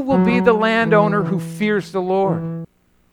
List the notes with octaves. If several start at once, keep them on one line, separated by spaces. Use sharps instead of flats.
F#3
E3
E3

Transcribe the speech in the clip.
will be the landowner who fears the Lord